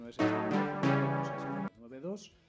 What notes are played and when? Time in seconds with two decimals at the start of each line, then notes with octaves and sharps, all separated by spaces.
0.19 A2 F#3 A3 D#4
0.51 D3 G3
0.83 C#3 E3 G3 C#4